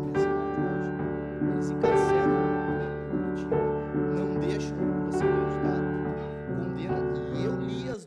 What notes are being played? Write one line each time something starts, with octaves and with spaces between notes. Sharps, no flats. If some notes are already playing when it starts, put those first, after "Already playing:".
Already playing: D2 D3 F#3
D2 G4
D3 F#3
D2
D3 F#3
D2 A4
G4
F#4
G4
D3 F#3
D2
D3 F#3
D2 A4
D3 F#3
D2
D3 F#3
F#4
D2 G4
D3 F#3
D2
C3 F#3
D2 F#4
C3 F#3